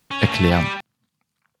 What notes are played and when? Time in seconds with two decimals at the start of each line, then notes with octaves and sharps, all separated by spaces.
0.11 C#4
0.23 A#3
0.30 A3
0.51 G3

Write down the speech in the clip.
erklären.